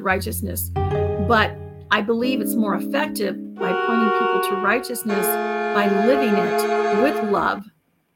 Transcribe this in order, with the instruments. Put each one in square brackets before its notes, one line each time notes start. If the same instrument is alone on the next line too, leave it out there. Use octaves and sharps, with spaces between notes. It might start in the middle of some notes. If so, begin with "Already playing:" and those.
[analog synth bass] F2
[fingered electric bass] F#2 D3 [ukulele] G4
[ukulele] G#4 D#5
[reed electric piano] G#3 C#4 D#4
[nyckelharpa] F#4 [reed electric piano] G4 [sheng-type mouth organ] A#4
[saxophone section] A3 F4 G#4